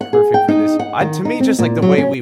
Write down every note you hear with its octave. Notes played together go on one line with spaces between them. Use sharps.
F#5
G#4
G5
D#4
F#5
D#3
D#4
C4
A#2
F#3
C#4